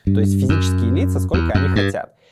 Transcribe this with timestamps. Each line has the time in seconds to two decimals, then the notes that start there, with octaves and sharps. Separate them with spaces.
0.07 G2
0.49 F#2
1.34 E2
1.55 F#2
1.76 G2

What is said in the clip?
То есть, физические лица, сколько они хотят.